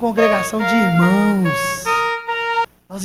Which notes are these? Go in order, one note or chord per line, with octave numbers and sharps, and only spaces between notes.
C#5 D#5
A#4 F5
A#4
C#5
A#4 D#6
A#4 A#5